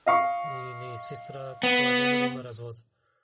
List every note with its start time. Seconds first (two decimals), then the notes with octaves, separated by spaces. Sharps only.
0.06 D#5 F5 C#6
1.63 B3